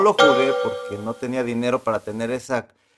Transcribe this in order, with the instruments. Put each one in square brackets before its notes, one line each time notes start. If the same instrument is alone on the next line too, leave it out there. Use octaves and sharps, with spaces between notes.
[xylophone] B4 C#5 G5 D6 F6